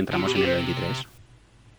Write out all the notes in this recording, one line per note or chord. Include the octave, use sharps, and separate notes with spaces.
D3 F4
C3
G4
B2
C3 G4
C5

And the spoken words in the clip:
entramos en el 23.